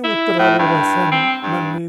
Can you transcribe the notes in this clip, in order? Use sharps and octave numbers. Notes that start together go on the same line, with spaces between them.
E4
A2
G2
C4
G2